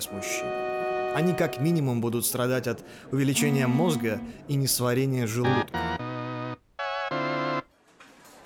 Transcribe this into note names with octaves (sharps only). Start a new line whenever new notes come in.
F#4 D#5
A#3 B3
G#2 D4 G4 G#5 A#5
E2 F3 A#3 F#5 A#5
B2 D#4
C#5 E5 F#5 G#5
D3 C4 E4 F4 C5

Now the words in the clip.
с мужчинами. Они как минимум будут страдать от увеличения мозга и несварения желудка.